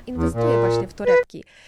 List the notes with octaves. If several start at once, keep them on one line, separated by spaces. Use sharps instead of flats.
E2
A#2
B4